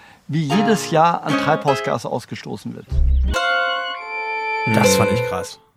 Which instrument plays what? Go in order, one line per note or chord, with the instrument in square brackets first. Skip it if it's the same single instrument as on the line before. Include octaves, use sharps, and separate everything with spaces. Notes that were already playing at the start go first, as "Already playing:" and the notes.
[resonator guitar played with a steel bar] A#2 D3 G#4 F5 A#5
G#3 C#4 C5 C#5 D#5
G#4 C5 E5
[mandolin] C5 F5 [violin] C#6 F#6
[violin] A4 D7
[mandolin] B4 C5